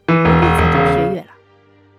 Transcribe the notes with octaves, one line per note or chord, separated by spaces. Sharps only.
E3
E1
E1
E1
C#3